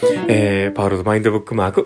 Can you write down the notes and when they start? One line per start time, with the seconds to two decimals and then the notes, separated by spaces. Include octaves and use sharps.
0.02 B4
0.09 D4
0.16 F#3
0.23 F4
0.29 D4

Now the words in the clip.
えーパウロとマインドブックマーク。